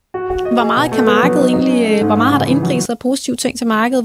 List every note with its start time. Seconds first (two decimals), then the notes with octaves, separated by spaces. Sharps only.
0.14 F#4
0.30 F#4
0.45 D#5
0.60 G#4
0.76 B2
0.92 A3
1.07 B3
1.23 F#3
1.38 D#4
1.53 D#4
1.69 C#4
1.85 A3
2.01 G#2
2.16 G#2
2.31 C#3
2.47 E3
2.62 F#3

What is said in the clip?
hvor meget kan markedet egentlig, øh, hvor meget har der indpriset positive ting til markedet?